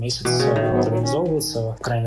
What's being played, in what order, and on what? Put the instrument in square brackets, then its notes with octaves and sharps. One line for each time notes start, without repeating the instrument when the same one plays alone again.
[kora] B2 [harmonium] E3
[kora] C#3 [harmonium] G#3 C#4
[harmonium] B2 [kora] D#3
[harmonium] F#3 B3
F#3
C#4